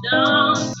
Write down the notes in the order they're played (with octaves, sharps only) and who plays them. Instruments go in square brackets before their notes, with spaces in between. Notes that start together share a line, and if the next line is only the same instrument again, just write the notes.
[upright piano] A2 C4 D#4
A3
A2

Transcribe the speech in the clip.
dawn,